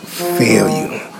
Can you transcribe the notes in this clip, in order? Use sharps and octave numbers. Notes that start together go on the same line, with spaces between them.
F3
D#3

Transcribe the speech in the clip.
fail you.